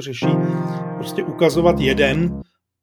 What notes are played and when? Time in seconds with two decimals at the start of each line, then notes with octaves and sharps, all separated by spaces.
0.22 C3 D#3 F3
1.54 C#2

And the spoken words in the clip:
řeší, prostě ukazovat jeden